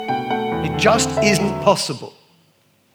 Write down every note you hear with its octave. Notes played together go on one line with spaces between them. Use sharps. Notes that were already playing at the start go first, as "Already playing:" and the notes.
Already playing: A3 F#5
B2 G5
A3 F#5
E2
D3
C4
D3 E5
F#3